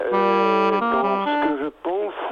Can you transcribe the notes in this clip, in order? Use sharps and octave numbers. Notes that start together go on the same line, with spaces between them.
G3
G3
A#3
G3
D4